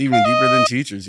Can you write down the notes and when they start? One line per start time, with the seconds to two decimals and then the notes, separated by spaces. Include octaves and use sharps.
0.13 F5
0.25 D#5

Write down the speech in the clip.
even deeper than teachers,